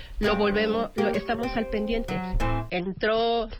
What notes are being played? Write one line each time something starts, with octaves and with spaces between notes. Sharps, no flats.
G2 G#3 C4
A#3 G4
C#5
C4
F#3
A2 E3 C4